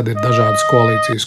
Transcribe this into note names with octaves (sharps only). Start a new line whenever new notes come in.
D#5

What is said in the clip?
ir dažādas koalīcijas,